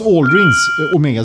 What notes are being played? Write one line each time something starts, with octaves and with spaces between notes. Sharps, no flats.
F6
D7
F#7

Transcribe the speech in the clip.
Aldrins eh, Omega